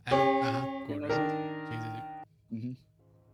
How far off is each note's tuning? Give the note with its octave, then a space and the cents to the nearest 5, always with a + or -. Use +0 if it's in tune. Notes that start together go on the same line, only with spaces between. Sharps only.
C#4 -35 G4 +35 C#5 +0
D#3 +0 D4 +0 A#4 +0